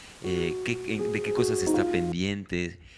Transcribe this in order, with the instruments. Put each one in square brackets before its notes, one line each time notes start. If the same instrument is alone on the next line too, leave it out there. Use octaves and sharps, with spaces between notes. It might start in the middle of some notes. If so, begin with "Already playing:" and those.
[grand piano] F#4
G#4
G#4
F#4
D#4
F4